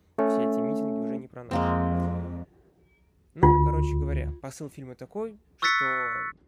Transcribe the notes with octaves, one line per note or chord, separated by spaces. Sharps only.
A3 C#4
F2 G#3 A#3 C4
D2 F4
C#6 E6 F#6 A6 B6 C#7